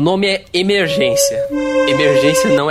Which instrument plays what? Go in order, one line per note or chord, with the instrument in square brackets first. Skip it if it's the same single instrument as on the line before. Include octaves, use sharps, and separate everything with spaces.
[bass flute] C#5
[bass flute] D4 [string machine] C5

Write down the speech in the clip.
nome é emergência. Emergência não